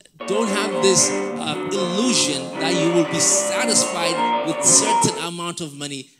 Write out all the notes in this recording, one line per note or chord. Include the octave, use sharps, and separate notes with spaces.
A#2 C#5
C5
G3 B3 D4 C#5
A#2 C5
G3 B3 D4
D#2
D3 F#3
D#2 C5
D3 F#3
F2
C#3 E3 G3
D5
F2 C#5
D5
C#3 E3 G3 D5
C#5
G#2 D5
F3 A#3 D4
C5
G#2 C#5
C5
F3 A#3 D4
A#4
E2 D5
C#5
C#3 F#3
C5
B4
E2 A#4
A4